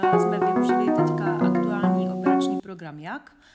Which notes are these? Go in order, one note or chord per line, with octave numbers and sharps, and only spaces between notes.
F#4
F3 G#4
F#4
B3
F#4
D#4
D#3 F4
F4
F#3 B3
F4
F#3 F#4
C#4 F#4